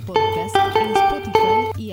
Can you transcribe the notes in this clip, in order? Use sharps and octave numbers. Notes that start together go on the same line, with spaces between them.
A4
G4
A4
G4
A4